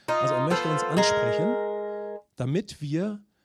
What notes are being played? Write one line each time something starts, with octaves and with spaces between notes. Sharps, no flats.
D#4 F4
B3 F4 A4 C5
G#3 A#4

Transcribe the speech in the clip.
Also er möchte uns ansprechen, damit wir